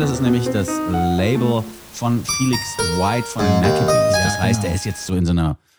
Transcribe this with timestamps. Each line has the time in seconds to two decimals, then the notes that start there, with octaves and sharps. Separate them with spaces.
0.01 E2
0.14 C3
0.26 B2
0.46 C4
0.68 D#4
0.94 F#5
1.18 F4
1.35 A3
2.29 D6
2.53 A#5
2.79 A#4
3.39 G#2
3.64 D#2
3.88 D#5
4.14 G#5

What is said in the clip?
Das ist nämlich das Label von Felix White von den Maccabees. Ja, das heißt, genau. er ist jetzt so in so einer